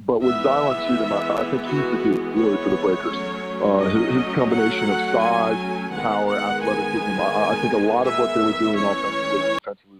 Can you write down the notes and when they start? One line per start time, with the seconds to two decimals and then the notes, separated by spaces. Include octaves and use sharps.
0.22 E3 G#3 B3 E5
1.65 F#4
2.35 C#5
3.07 F#3 A3 C#4
3.78 D#5
4.49 F#5
5.20 G#5
5.91 D#3 G#3 B3 F#5
6.27 F#5
6.62 G#5
8.03 E5
8.74 E3 A3 C#4 C#5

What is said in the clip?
But with Zylan Cheatham, I, I think he's the key, really, for the Breakers. Uh, his, his combination of size, power, athleticism. I, I think a lot of what they were doing offensively, defensively